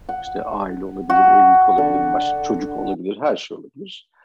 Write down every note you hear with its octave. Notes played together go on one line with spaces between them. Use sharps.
F#5
F#4
D3